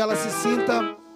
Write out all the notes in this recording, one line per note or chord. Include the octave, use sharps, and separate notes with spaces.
D#3
E3 G4
G#4
A2
G4
G#3 F4
E4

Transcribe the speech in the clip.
ela se sinta